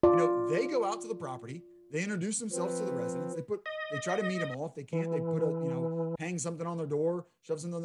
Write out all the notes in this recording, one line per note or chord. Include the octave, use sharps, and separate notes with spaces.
F4 D5
F3 C4 B4
D#5
E3